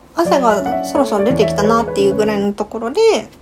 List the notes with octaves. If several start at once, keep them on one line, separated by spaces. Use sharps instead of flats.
F#3 D5
E5
C#4
F#5
E5
A3 C#5
D5
E2
E5
B4
G#3 C#5
B4
C#3
B4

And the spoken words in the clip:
汗がそろそろ出てきたなっていうぐらいのところで